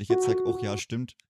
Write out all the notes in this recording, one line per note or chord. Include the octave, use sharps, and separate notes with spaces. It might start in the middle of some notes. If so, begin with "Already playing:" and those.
F#4
F#4
F#4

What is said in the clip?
ich jetzt sage, ach ja, stimmt,